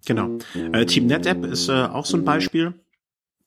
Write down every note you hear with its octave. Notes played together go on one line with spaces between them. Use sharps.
A2
A#2
F2
E2
F2
F#2